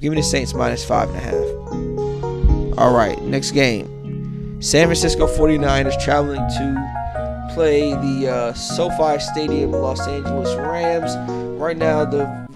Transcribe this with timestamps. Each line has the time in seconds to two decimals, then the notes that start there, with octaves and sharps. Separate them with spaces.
0.16 C#2 C#3 F#3 G#4 B4
0.54 A#4 C#5
0.93 C#2 C#3 F#3 A#4 C#5
1.32 G#4 B4
1.67 A#4
1.71 C#3 F3 B3 D#4 G#4
1.97 G#4
2.23 F#4 A#4
2.48 C#3 F3 B3 D#4 G#4
2.82 B4
2.87 F#4 A#4
3.07 G#4
3.27 C#3 F3 G#3
4.04 C#3 F3 G#3
4.81 D#2 C#3 G#3 D#4 F#4 A#4
5.02 F#4 A#4
5.20 B4 D#5
5.40 B4 D#5
5.59 D#2 C#3 G#3 D#4 D#5 F#5
5.85 C#5 F5
6.11 F5 G#5
6.37 C#2 B2 A#3 D#5 F#5
6.56 F5 G#5
6.76 F#5 A#5
6.95 F5 G#5
7.14 C#2 B2 A#3 D#5 F#5
7.81 D#5
7.92 C#3 F#3 A#3 C#5 F5
8.31 C#5 F5
8.70 C#3 F#3 A#3 D#5 F#5
8.89 F5 G#5
9.09 D#5 F#5
9.28 F5 G#5
9.47 F2 F3 A#3 D#4 F#4 A#4
9.73 A#4 C#5
9.99 C#5 F5
10.25 F2 F3 A#3 D#4 C#5 F5
10.45 B4 D#5
10.58 G#5
10.63 F#5 A#5
10.83 F5 G#5
11.02 A#2 F#3 B3 D#5 F#5
11.28 F#4 A#4
11.80 A#2 F#3 B3 C#5 F5
11.99 D#5 F#5
12.19 F5 G#5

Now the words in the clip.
Give me the Saints minus five and a half. All right, next game. San Francisco 49ers traveling to play the uh, SoFi Stadium Los Angeles Rams. Right now, the